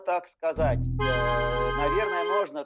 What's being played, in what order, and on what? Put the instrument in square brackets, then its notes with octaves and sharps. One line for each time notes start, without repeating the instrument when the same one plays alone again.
[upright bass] E1 C4
[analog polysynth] G#4 C6 G6